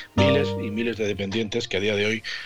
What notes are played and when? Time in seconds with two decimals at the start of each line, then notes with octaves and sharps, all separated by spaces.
0.18 G2 A#4 D5